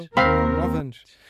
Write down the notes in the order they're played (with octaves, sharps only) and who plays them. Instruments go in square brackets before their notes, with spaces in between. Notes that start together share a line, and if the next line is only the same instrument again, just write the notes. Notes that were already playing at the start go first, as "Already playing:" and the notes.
[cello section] D#2 A#4 [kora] C4 [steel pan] F5 B5